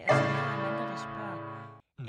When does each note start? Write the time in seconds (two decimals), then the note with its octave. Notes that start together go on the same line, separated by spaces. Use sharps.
0.08 A2 C#3 D5 C7